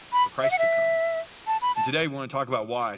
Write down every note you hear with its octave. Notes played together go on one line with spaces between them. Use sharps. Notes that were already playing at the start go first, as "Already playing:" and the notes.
B5
E5
F#5
E5
A5
B5
A5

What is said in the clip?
for Christ to come. And today we want to talk about why.